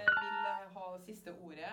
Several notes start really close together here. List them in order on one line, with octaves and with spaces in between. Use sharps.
F#6 F6 A5 A#5